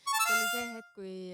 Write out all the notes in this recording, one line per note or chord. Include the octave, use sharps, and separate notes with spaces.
C#6
A5
E6
F5